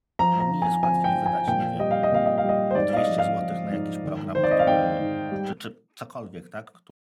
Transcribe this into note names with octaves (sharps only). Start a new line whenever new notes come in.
F3 A#5
A#5
F3
G#5
F3 G#5
G5
F3
G#5
A#2 G5
G3 D#5
F5
D#5
A#2 F5
D#5
F5
G3 D#5
C5
G#2 D5
F5
D#5
F3
F5
F3
G#2
D#3
D#3 C5
D5
D#5
F5
G#2 G5
G#2
G3